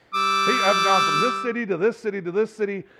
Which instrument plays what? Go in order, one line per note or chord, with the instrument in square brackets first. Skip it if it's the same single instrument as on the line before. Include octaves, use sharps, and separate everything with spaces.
[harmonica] G3 D6 E6